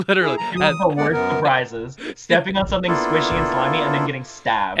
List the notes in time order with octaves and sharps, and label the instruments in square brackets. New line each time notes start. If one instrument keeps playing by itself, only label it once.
[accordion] E4 G#4
A#5
D#6
G#3 B3 D5 F#5
F#2 B3 A#4
[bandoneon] A#3 B3 D4 E4 F4 A4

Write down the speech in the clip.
literally Two and, of the worst surprises. Stepping on something squishy and slimy and then getting stabbed.